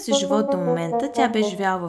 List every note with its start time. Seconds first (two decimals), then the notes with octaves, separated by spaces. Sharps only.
0.11 C#4
0.30 C#4
0.48 C#4
0.67 B3
0.92 A#3
1.16 A#3
1.42 G#3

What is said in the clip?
си живот до момента тя бе живяла